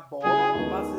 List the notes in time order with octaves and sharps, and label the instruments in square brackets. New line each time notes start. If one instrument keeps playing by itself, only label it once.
[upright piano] C#3 F#3 C#4 E4 [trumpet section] G#4
[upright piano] D#2 D#3 G#3 B3 D#4